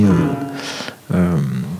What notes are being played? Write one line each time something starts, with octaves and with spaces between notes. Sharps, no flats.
D3
B2
D3
C#3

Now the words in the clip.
euh, euh,